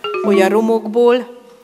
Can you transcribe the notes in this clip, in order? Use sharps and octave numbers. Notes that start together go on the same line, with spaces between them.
G#4
F#4
G#3
F4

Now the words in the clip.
hogy a romokból